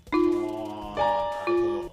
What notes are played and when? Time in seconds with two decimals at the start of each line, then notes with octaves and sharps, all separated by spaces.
0.13 D#4 F4
0.97 D5 G#5 A#5
1.47 F4